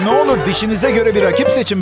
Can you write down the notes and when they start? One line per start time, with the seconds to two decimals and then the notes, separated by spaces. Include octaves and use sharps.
0.11 G4 A4
0.84 A4 B4
1.16 B4
1.21 A#4 C5
1.33 B4 C#5
1.45 C5 D5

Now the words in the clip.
Ne olur dişinize göre bir rakip seçin.